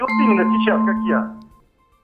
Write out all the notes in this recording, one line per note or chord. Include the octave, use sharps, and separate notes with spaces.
A3 C6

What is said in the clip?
вот именно сейчас, как я.